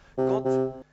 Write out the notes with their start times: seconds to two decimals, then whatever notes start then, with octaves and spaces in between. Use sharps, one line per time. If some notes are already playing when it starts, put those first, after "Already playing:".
0.18 C3
0.45 C3